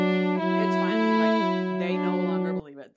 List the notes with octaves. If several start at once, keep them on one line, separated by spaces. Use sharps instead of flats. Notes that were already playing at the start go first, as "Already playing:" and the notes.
Already playing: F#3 D4
F#3 E4
A3
F#3
D4